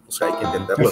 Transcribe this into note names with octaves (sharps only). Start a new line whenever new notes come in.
E3
A#4
C4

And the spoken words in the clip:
O sea, hay que entenderlo.